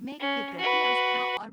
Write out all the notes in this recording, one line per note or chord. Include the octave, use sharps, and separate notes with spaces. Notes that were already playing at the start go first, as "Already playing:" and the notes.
C#4
F#4 B4